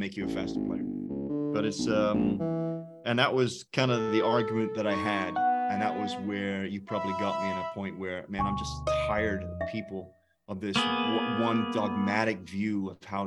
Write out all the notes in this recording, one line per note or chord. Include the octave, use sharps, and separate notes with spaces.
A1
G#1
G1
C#2
D3
B1
A#1
E3
A4
D#4 C#6
B3 F#5
E5 B5
D2 B2 G#5 C#6
D#5
F2
E5
A#3 B3 G#4